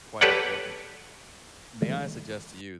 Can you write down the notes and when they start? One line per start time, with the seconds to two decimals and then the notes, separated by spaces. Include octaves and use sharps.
0.21 G4 A4 B4 C#5 D5 F#5